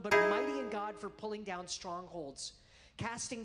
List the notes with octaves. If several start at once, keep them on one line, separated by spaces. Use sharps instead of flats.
D#4 E4 G#4